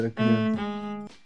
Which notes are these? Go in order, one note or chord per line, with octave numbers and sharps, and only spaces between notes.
A3
G#3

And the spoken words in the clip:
era criança.